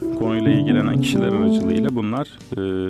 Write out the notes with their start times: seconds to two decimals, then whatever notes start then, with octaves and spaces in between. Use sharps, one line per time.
0.02 E4
0.25 E4
0.46 D3
0.69 B3
0.91 C#3
1.13 G3
1.35 A3
1.58 A3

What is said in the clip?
konuyla ilgilenen kişiler aracılığıyla bunlar e,